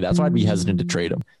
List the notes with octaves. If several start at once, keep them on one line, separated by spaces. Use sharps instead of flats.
F3